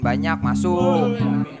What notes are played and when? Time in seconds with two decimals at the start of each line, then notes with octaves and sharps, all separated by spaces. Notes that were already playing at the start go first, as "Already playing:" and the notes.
0.02 F#2 C#3 G#3 C#4
0.41 F#2 C#3 G#3 C#4
0.80 B2 G#3 C#4
1.19 B2 G#3 C#4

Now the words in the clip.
banyak masuk. Amin,